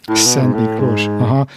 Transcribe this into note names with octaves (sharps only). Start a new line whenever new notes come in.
A2
B2
G#2
A2
G#2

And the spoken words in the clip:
Szent Miklós, aha.